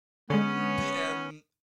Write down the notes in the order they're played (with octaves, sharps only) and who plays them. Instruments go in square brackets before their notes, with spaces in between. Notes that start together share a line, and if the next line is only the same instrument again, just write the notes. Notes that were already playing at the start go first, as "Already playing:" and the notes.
[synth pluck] D3 G#3 [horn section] B3 C#4